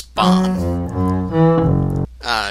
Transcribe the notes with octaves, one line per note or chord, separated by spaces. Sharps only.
F#3
F2
F#2
E3
F#1